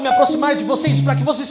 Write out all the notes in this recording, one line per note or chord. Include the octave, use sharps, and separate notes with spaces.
F#5
D#4
C#3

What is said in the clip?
me aproximar de vocês, para que vocês